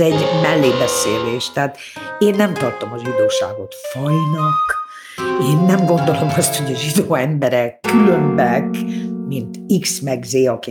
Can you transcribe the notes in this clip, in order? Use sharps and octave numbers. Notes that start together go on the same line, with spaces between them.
D#4 G#4 C5 C#5
B3 G#4 B4
D#4
C6
G#4
C5
D5
C6
D#6
C4 F#4 G4 E6
E3 F5
C#3 C#4 E4 G5 F6
A2 A4
F#3 A3 A#3